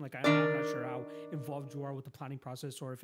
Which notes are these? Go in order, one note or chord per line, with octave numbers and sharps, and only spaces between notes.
D#3 D4 A#4 D5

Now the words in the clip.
Like, I, I'm not sure how involved you are with the planning process, or if